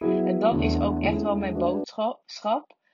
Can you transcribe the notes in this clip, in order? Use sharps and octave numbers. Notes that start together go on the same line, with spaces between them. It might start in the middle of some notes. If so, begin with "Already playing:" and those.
F#3 B3 E4 G#4
E2 D3 A3
D3 G#3 C#4 E4 A4
A3 D4 F#4 B4 D5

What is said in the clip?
En dat is ook echt wel mijn boodschap.